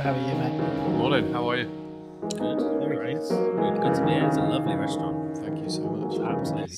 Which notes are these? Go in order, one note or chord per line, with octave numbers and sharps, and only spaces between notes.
C#3
D#3
C#3 E3
D#3 F#3
E3 G#3
B3 D#4
A#3 C#4
F#3 A#3
E3 G#3
C#3 E3
D#3
C#3
D#3
C#3 E3
D#3
D#3
D#3 F#3
E3 G#3
F#3 A#3
E3 G#3
C#3 E3
D#3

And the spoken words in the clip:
How are you, mate? Morning. How are you? Good. Very Great. good, very good. good. Good to be here. It's a lovely restaurant. Thank you so much. It's absolutely Thank you.